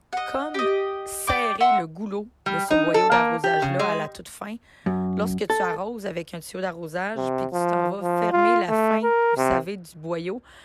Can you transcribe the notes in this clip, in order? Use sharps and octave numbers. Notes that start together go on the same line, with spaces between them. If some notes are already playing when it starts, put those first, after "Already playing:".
D#5 F#5
G4 D#5
D5 G5 D6
E5 F#5 C6
G3
D#4
A4
A#3
G4
C#3
G#3
F#2
A4
C3
F3
F3
F4
A3
A#4
C3